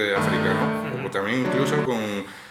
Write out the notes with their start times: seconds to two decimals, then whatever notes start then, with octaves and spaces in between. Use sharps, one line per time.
0.16 G2 D#3 A3
1.44 D3 F#3 A3 D4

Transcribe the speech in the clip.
de África, ¿no? O también incluso con,